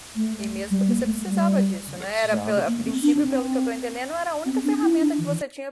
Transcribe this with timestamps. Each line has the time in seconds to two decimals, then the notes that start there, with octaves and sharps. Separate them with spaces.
0.16 A3
0.70 G3
0.88 A#3
1.05 A3
1.24 G3
2.31 A3
2.48 A3
2.67 A#3
2.85 C4
3.03 D4
3.21 C4
4.45 C4
4.65 D4
4.82 E4
5.00 D4
5.18 E3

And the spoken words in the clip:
e mesmo porque você precisava disso, né? Era a princípio, pelo que eu estou entendendo, era a única ferramenta que você tinha